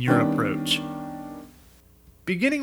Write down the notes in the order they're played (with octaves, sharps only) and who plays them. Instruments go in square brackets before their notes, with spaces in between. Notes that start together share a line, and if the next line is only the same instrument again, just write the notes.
[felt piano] D#3 G3 B3 C#4 D4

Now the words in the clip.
your approach. Beginning